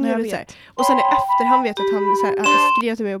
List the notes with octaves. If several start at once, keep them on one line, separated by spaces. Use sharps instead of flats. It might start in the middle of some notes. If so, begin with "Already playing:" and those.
C#5 G5 B5 C6
B5
G4 B5
D4 C5 C6 E7